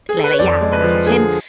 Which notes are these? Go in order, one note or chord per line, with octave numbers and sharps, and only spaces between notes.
G#4
A4
B4
C#5
F2 D5
G#3
B4
F3
D3 G#4